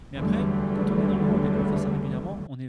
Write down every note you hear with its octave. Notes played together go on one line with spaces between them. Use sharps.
E2 D3 E3 F#3 G3 A3